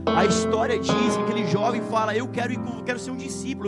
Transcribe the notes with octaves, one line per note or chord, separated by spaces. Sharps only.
A3
G#3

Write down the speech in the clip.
A história diz que aquele jovem fala: Eu quero, ir com, quero ser um discípulo,